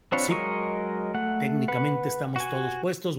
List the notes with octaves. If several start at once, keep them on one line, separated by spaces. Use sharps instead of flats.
C4 D4 F4 B4 C#5
F#3 G#3 A#4 D#5 C#6
A3 F#5
B4 F#5
F#4 G#5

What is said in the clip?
Sí, técnicamente estamos todos puestos.